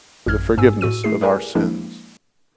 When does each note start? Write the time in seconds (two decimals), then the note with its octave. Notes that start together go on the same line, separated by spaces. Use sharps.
0.27 A1 F#2 F6 G#6
0.57 G#2 G#5 E6
0.81 A2 F#4 E6 D#7
1.04 A3 E4 G#4 C7
1.22 G4 G#4 A#4 B4 G#5
1.55 F3 G#3 A#3 D4 E4